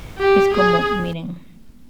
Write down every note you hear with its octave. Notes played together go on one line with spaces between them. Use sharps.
G4
G#4